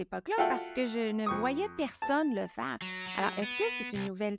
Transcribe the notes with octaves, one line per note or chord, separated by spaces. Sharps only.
F4 F#4 A4 E5 F#5 G5
F2 C#6 D#6
A5
F#3
F#3
B3
C2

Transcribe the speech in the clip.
époque-là parce que je ne voyais personne le faire. Alors, est-ce que c'est une nouvelle